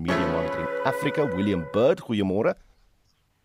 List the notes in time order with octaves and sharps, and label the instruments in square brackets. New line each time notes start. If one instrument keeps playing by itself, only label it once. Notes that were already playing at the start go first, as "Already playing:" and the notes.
[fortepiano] C#3 F3 A3 [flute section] B4 [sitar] C#5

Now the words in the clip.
Media Monitoring Africa, William Bird. Goeiemôre.